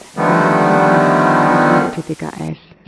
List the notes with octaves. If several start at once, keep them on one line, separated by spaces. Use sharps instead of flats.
D3 D#3 F3 G3 A3 B3